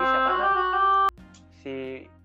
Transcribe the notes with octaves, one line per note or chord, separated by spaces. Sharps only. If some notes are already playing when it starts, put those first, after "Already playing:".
Already playing: C4
F#4
G4
F#4
G4